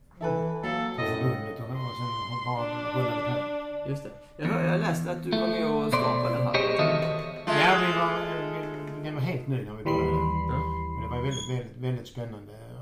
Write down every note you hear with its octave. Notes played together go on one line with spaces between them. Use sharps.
E3 E4 A4 B4
F#3 A#3 A4
F#2 A2 D#5
C6
D4
E2
A3
B2 C5 D5 C6
G4 G#4 C5 C#5 D#5 G#5
E2 D#3 F#4 A4 D#5 E5
G#3 A3 F4
D#2 E3 G3 B5 C6 C7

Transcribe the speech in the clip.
på förbundet och, och sen bara rullade på. Just det. Jag, hör, jag läste att du var med och skapade den hallen i Trelleborg? Ja, vi var, eh, vi, den var helt ny när vi började. Ja. Och det var väldigt, väldigt, väldigt spännande.